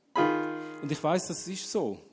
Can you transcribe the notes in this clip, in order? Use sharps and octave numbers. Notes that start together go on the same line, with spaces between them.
D#3 F4 G#4 B5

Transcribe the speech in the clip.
Und ich weiß, das ist so.